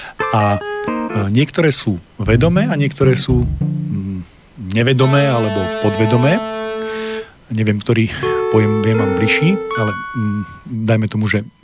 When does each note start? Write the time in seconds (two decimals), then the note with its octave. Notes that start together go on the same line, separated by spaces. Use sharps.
0.20 A4 C5 D6
0.40 D#5
0.61 G#4
0.88 A#3 D#4 C5
1.09 E3 A3 F4 A4
2.26 G#1 G#2 B2
2.56 D#3 G3
3.03 C#3 F#3
3.29 F#1 C#2 D#3
3.61 D3 F3 D4
5.00 A4 E5
8.23 F#4 A4
8.94 C4 A#4
9.71 C#6 F#6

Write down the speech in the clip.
a niektoré sú vedomé a niektoré sú nevedomé alebo podvedomé. Neviem, ktorý pojem viem mám bližší, ale dajme tomu, že